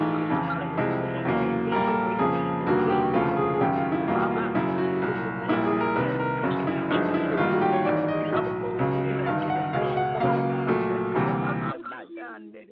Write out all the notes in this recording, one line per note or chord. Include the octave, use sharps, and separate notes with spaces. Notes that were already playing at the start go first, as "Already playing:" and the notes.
Already playing: A#1 G#2 E3 A3 F4
F2 C#3 E3
C2 C3 F3 G#3 E4
E2 C#3 F#3 A#3
A#1 A#2 G3 A#3 A#4
A4
F2 C#3 F3 A#3 G#4
F1 D#2 D3 G3 A#3 F#4
G4
E1 D2 C#3 F3 A3 F4
G#4
G#4
G#1 F#2 C#3 G4
F4
E4
E2 B2 G3 A#3 F4
F4
F#2 C#3 F#3 E4
F#4
C2 A#2 F#3
A#1 A#2 G3 A#3 E4
G#4
A#4
C2 C3 D#3 B4
A#4
G1 F#2 C#3 F#4
E4
G1 F#2 D3 F3 G#3 D#4
E4
A1 G#2 D#3 G3 A#3 F4
F#4
G4
C#5
G#1 G#2 E3 D5
D#5
B1 A2 F#3
C#2 C#3 F#3
G1 G2 D#3 F5
F#5
C#2 B2 G#3 F5
F#5
C#2 C#3 F#3 A#3 F5
A#1 A#2 F#3 A3
D2 C3 E3 G3 A#3